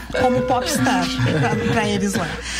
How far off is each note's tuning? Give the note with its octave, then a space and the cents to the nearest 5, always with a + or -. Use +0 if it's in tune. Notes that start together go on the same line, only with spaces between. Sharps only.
B4 +40
C4 -25
A#4 +10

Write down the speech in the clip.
como popstar para eles lá.